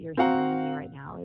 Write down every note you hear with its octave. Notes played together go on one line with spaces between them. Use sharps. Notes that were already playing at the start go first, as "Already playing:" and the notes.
C4 F#4 F5 F#5 A#5